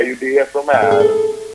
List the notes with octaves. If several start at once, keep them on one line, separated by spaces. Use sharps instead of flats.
E5
A4
G#4
A4